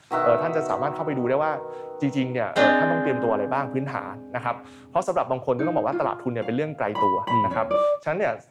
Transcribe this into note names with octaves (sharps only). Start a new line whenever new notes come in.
B2 D#3 E5 F#5
G#3 C4 D4 F4
D#4
F4
F5
B5
B5
C#4
D5